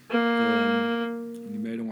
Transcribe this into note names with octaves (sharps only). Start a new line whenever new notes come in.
A#3